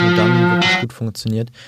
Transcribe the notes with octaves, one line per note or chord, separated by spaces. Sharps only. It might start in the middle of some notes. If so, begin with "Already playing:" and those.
Already playing: F3
F#3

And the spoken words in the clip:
nur dann wirklich gut funktioniert,